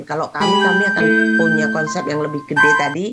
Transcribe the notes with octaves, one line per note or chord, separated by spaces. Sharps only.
G#3 G4 G#5 B5
G6
A3 E4
C6
A5 B5 C6 G6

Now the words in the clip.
kalau kami kami akan punya konsep yang lebih gede tadi